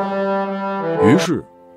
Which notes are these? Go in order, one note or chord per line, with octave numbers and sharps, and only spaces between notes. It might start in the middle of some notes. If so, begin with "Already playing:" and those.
Already playing: G3
G3
E3
D3
E3